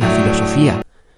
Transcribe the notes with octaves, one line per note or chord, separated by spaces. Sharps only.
A2 F#3 A3 D4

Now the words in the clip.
la filosofía,